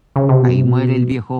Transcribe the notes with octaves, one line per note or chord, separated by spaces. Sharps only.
C#3
C3
B2
C3
B2